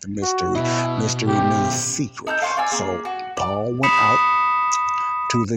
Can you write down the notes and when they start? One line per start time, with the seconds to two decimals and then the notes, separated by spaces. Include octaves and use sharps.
0.22 F#4
0.55 B2 E4 D#5
1.27 B2 C#4 G4
2.27 D#4 A4 F#6 G6
2.42 F5 C6 C#6
2.57 F4 D5 G#5 E6
2.72 A#3 G#4
3.05 F#4
3.37 D5
3.83 B5 D#6 B6 C#7 E7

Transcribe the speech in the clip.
the mystery. Mystery means secret. So Paul went out to the